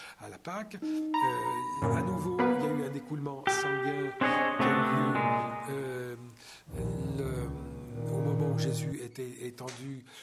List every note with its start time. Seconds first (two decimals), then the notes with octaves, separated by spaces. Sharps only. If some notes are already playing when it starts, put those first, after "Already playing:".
0.82 D#4
1.14 A#5 B5
1.82 F#2 A#2 C#3
2.39 A#3 B3 B4
3.47 G4
4.21 C4 D4 G#4 C5 C#5 D#5
4.59 C3 A3 B3 C4 D4 F#4
5.15 A#2 G#3
6.68 A#1 D#2
7.20 C#2
7.90 A#2 D#3